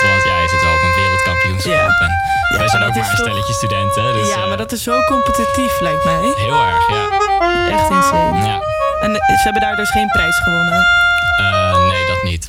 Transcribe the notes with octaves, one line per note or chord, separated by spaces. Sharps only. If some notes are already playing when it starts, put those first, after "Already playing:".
Already playing: C5
C5
D#5
F5
G5
G5
F5
D#5
G5
F5
G5
F5
C#5
D#5
C#5
A#4
A#4
G#4
G4
G#4
G4
F4
D#4
C#4
D#4
G4
D#5
C#5
D#5
G5
G5
F5
G5
G5
F5
F5
F5
F5
D#5
C#5
C5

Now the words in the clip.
Want ja, je zit wel op een wereldkampioenschap. Ja. En Ja, wij zijn ook maar een toch- stelletje studenten. Dus, ja, eh, maar dat is zo competitief, lijkt mij. Heel erg, ja. Echt insane. ja. En eh, ze hebben daar dus geen prijs gewonnen. Eh, nee, dat niet.